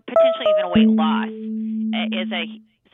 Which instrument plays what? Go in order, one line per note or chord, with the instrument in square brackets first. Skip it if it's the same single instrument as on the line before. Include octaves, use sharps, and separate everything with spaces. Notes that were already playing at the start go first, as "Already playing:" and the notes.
[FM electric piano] E5
D#5
A3